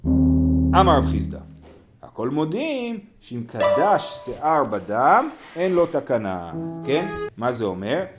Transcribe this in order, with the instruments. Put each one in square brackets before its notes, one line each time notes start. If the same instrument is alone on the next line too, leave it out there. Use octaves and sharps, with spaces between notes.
[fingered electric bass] D#2 G3 C4
[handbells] D5 E5 B5 D6
[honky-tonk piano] E3
[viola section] G#4